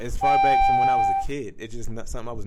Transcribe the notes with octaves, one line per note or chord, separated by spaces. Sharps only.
G5